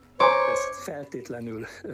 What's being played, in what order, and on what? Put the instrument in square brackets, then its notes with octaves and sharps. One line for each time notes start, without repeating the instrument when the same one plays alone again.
[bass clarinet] C5 [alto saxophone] C#5 [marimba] G#5 A#5 C6 [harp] D6